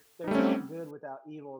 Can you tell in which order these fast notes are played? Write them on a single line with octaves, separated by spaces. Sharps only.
D#4 G3 A3 C#4 C4